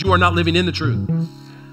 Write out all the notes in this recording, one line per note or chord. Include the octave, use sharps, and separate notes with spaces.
F#2
A#2
G2
E3